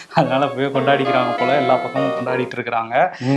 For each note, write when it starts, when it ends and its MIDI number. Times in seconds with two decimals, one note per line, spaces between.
0.25 0.55 73
0.74 1.03 48
0.74 1.03 57
0.74 1.03 58
1.05 1.37 62
1.05 1.37 64
1.05 1.37 65
1.05 1.37 68
1.05 1.37 74
1.05 1.37 77
1.37 1.90 53
1.37 1.90 59
1.37 1.90 64
1.37 1.90 69
1.37 1.90 77
1.95 2.21 54
1.95 2.21 55
1.95 2.21 58
1.95 2.21 66
1.95 2.21 75
2.26 2.46 49
2.26 2.46 53
2.26 2.46 56
2.26 2.46 58
2.26 2.46 70
2.26 2.46 71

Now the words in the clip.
அதனால போய் கொண்டாடிக்கிறாங்க போல. எல்லா பக்கமும் கொண்டாடிட்டு இருக்கிறாங்க.